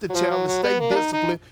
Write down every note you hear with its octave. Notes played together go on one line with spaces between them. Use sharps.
F#3
F3
F#3
F#3
B3
A#3
D4
D#4
D#4